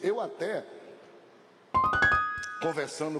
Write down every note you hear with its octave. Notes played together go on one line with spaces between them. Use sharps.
C6
D#6
F#6
G#6
D#6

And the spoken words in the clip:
Eu até, conversando